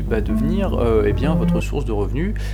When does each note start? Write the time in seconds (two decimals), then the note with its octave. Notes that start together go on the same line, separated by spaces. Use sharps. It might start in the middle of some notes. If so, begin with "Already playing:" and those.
0.07 C#2
0.29 A3
0.65 E2
0.97 F2
1.10 B2
1.23 F3
1.43 F3